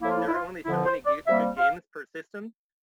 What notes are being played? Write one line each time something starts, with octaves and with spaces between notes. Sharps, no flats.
A2 F3 A#3 E4
F4
E4
E4
F4
F2 D3 F3 E4
C5
D5
C3 G3 A#3 E5
F5